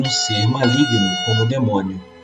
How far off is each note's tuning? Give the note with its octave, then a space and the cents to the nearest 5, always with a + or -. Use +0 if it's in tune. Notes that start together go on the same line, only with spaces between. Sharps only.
F#5 -30
F#5 -40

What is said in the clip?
um ser maligno como o demônio,